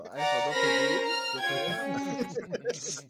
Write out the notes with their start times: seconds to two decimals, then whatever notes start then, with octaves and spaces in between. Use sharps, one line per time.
0.20 D5 F#5 A#5
0.51 C#4 A#4 C5 B5 F6 A#6
1.02 A#5 F6
1.40 F4 C#5 G5 G#6
1.80 C#4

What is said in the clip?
Einfach Doppel B, Doppel R.